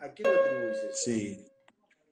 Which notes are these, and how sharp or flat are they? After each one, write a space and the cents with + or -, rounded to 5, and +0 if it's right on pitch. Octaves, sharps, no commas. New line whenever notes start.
C#5 -35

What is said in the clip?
¿A qué lo atribuís eso? Sí.